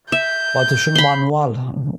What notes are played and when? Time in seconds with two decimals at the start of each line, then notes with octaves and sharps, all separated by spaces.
0.12 E5 G6
0.95 B5 C6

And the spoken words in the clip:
poate și un manual